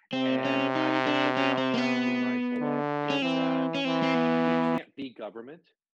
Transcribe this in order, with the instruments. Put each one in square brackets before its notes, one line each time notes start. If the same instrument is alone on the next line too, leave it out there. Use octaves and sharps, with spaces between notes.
[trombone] C3 [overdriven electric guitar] C4
[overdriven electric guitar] C#4
D#4
D4
C#4
C4
A#3
B3
[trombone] D3
[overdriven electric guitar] C#4
[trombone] E3 [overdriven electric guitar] C4
[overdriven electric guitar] C#4
[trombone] E3 [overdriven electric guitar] C4
[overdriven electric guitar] C4
B3